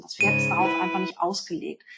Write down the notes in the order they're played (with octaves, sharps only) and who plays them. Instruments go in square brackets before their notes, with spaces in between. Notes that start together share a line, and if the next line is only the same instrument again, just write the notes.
[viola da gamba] G#2 C#3 [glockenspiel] D#7
[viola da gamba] E4 B4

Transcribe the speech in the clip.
Das Pferd ist darauf einfach nicht ausgelegt.